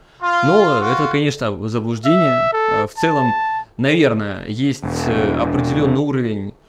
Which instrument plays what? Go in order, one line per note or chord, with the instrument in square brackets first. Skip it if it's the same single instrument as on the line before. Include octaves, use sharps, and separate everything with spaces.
[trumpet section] F4
F4 F#4
[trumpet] E5
A4
A5
[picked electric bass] E1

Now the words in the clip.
Но это, конечно, заблуждение. Э, В целом, наверное, есть э, определенный уровень